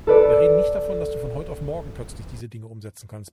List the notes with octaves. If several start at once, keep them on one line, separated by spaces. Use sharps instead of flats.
A4 B4 D5